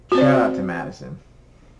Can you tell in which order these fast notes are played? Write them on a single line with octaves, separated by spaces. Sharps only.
F#4 C4 C5 D5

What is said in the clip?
Shout out to Madison.